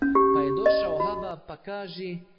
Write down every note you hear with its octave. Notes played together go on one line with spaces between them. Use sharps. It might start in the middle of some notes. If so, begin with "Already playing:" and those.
C#4
G4
D#5
F#4